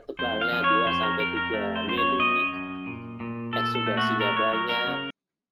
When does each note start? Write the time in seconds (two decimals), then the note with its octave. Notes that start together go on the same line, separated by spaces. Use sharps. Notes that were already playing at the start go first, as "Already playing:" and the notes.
0.19 F2 C5
0.41 F5
0.52 F3
0.64 C#5
0.86 F2 C5
1.03 A#4
1.19 F2 A#4
1.37 A#4
1.53 A3
1.76 C5
1.86 F#2 C5
1.98 C#5
2.19 F#2 D#5
2.53 F#2
2.86 A#2
3.20 A#2
3.53 A#2 A4
3.75 A4
3.86 A3
3.97 F#4
4.20 A3 A#4
4.37 C#5
4.53 F#3 A#4
4.69 A#4
4.87 C#3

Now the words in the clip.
tebalnya 2 sampai 3 mili, eksudasinya banyak,